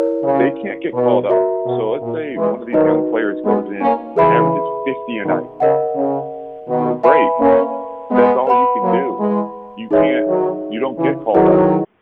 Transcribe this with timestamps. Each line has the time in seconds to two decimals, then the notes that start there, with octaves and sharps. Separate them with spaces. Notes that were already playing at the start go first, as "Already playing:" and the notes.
Already playing: E4 A#4 C#5
0.23 C#3
0.93 B2
1.29 F#4 A#4 E5 A#5
1.65 B2
2.02 A#2
2.37 E3 G#3
2.73 D#3 F#3 D#4 F#4 B4 D#5
3.44 G#3 B3
3.81 A#3 C#4
4.16 C#3 E3 G#4 B4 E5 B5
5.24 B2 D#3
5.60 C#3 A#4 D#5 F#5
5.95 C#3
6.68 B2 D#3
7.03 B4 E5 G#5 B5
7.39 A#3 C#4
8.11 G#3 B3
8.47 B4 F#5 B5
8.83 F#3 A#3
9.18 E3 G#3
9.91 E3 G#3 D#4 G#4 C#5 E5
10.27 D#3 F#3
10.98 C#3 E3
11.34 D#3 F#3 E4 G#4 B4 D#5 F#5